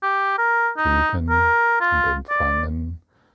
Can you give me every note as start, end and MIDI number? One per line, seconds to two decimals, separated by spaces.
0.02 0.34 67
0.38 0.70 70
0.77 1.11 63
1.30 1.78 70
1.81 2.14 65
2.29 2.63 74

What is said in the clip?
Geben und empfangen